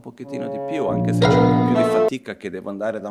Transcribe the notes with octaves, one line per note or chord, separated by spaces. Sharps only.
C#3
A#1
B3 A#4 B4 F5
A3 F4